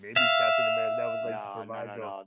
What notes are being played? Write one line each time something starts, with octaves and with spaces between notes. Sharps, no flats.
E5 F5